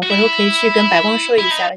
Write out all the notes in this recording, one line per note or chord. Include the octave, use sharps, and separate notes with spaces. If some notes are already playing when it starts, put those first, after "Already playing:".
F#4
E4
E4
D#4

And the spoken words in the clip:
我回头可以去跟白光说一下了。